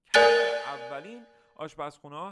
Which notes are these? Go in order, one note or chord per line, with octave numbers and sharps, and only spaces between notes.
A#4 D5 G#5 F#6 A6 G7